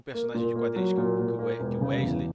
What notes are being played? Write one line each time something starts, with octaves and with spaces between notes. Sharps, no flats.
A#3
A#2
A#3
F#3
A#2
A#2
A#3
E1
C#3
E2